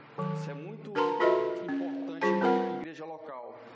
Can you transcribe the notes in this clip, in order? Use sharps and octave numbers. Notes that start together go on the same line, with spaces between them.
D#3 F#3
D4 A#4 B4 A5 A#5 C6
F4 F#4 A4 B4 D#5 E5
C#4
G3 F4 G#4 C5 A5
C4 F4 A#4 B4 F#5